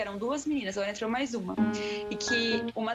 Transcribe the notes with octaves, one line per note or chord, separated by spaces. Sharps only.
G#3
G#6
A#3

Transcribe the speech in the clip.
eram duas meninas, agora entrou mais uma e que uma